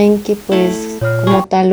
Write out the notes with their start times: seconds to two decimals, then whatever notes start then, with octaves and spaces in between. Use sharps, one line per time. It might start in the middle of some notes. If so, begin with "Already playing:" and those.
0.52 A3 E4
1.01 A#2 C#5 F6
1.27 F4 G#4 G5 C#6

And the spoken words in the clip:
en que pues como tal